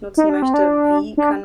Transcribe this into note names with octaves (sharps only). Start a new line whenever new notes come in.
D#4
D4
C4
D4
D4